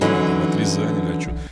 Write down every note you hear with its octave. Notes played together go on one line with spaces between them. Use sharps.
D3 E3 F#3 C#4 D#4